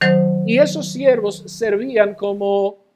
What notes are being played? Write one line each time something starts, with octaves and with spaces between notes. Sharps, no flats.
D#3 F#3 C5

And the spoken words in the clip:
Y esos siervos servían como